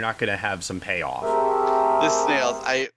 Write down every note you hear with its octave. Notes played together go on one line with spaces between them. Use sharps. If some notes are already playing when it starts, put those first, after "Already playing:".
A3 C4 G4 G#4 A#4 E5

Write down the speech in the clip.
not going to have some payoff? The snails, I